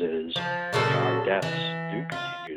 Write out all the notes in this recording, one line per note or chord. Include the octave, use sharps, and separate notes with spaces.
F3
A#2 C#3 F#3 A4
E3
F4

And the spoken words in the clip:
is, you know, our deaths do continue